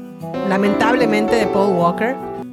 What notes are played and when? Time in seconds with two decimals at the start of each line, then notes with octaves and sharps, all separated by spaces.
0.22 E3
0.34 F#3 C4
0.49 G3
0.65 G3 D4
0.73 E4
0.82 D4
0.96 F#3 E4
1.28 A4
1.41 G4
1.49 F#3 A4
1.59 E3
2.23 G4